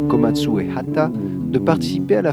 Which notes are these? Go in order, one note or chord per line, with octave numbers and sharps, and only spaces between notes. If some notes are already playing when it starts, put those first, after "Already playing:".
Already playing: D3
F#2
D3
C#3
B2
A2
G2
F#2
E2
G2
E2
F#2